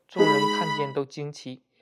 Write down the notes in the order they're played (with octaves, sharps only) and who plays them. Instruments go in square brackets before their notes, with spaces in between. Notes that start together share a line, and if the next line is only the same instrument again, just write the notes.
[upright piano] G#3 D#4 G#4 [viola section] B5